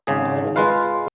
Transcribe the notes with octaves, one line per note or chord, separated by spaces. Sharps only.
G#1 C#3 G#4
G#3 F4 B4 F5